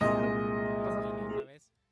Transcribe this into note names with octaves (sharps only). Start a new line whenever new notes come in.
C2 A#2 G#3 D#5